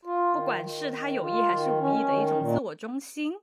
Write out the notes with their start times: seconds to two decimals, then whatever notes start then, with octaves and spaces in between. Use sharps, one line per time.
0.05 F4
0.34 D#3
0.64 D#3
0.92 D#3
1.22 F4
1.51 D#3
1.80 C#4
2.10 D#3
2.39 A#2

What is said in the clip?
不管是他有意还是无意的一种自我中心。